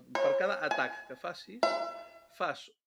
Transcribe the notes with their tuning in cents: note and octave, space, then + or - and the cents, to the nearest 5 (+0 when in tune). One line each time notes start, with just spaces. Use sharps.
C#5 -35
G#5 +35
E5 +40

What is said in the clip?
per cada atac que facis, fas